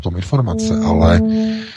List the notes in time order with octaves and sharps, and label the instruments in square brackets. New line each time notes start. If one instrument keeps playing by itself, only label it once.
[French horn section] A3